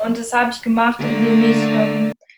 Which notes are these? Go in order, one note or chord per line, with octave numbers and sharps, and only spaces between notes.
D3 A3 A#3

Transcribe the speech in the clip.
Und das habe ich gemacht, indem ich ähm,